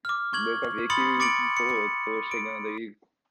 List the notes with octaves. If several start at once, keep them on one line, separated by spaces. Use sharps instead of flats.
D6 F6
C#6 G#6 F#7
B5 C6 D#6 A6 C#7 F#7
D6 A6 C#7 D7 F#7
C#7
D7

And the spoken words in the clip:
deu para ver que pô, tô chegando aí